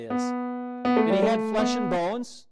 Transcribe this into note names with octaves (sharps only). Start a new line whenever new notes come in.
B3
B3
A3
G3
A3
B3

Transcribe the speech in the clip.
is. And he had flesh and bones.